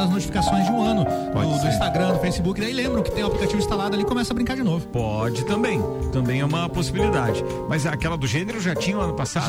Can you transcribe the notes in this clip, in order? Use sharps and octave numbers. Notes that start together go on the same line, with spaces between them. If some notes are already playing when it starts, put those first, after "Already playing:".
Already playing: F#1 G3 F#5 G#5
D#3
G#5
D3 F5 G5
F5 G5
F#3
E5 F#5
A1 D#5 F5
D#5
G#2 E5
F5
C3 E5 F#5
F5 G5
E3 B4 C#5
A#4 C5
A3
F2
E2 B4 C#5
A#4 C5
F#3 A4 B4
G#4 A#4
G#1 G#4 A#4
G#4 A#4
E3 G4 A4
G4
G#4
B2 G4
G3
A#3
D3
F#3 A#4
A4
A2 G#4
G4 A4
C2
F#3
C3
C3
E2 G#4 A#4
F#3 A#4 C5
B1
G#3
B1
G#3
A2 A#4 C5
G#4